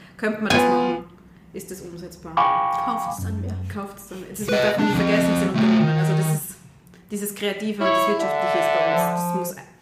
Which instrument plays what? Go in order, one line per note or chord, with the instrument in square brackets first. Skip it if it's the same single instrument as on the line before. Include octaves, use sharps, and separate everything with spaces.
[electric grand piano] B3 F4 B4 [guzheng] G#5
[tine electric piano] F5 G5 G#5 B5 C#6 D6
F#2
[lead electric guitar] B4 D#5
D4
F3 C4
A3 F4
D#3
[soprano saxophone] E4 [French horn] C#5
[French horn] D3 [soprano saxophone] E5
[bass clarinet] F3